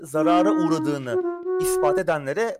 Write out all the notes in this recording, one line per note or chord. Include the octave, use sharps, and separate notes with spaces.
D#4
F#4
F4
F#4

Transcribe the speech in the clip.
Zarara uğradığını ispat edenlere